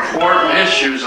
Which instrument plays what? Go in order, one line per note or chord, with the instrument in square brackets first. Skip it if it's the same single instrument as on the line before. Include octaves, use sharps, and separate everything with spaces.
[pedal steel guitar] E5 B5